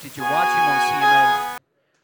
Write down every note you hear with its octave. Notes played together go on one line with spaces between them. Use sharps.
B3 F#4 G#4 G#5
B3 F4 G#4 G#5